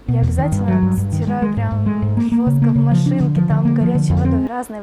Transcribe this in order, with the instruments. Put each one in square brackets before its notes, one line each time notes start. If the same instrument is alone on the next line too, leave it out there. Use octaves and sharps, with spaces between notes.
[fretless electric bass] B2
E2
D#3
G2
F#3
G2
G2
D#3
G#3
G#3
G#2
G#2
G#3
G#2
A#3
A#3
C#3
A#3
C#3
F3
D4
D3
F3
D3
A#3
F3
D3
F2
C4